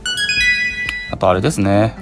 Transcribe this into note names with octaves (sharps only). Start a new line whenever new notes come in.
F#6
G#6
D#7
B6